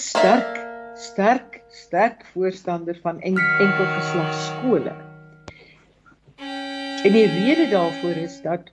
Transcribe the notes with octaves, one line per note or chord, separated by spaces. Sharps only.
A#3 A4 D5 E5
D#3 F#3 F6 B6 C#7
C#4 G5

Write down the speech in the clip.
sterk sterk sterk voorstander van en, enkel geslagskole. En die rede daarvoor is dat